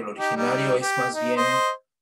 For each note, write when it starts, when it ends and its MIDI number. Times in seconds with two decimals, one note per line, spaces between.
0.18 0.34 63
0.18 0.34 67
0.36 0.74 55
0.36 0.74 63
0.80 1.09 67
1.14 1.35 63
1.37 1.70 72
1.37 1.70 75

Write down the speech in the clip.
Lo originario es más bien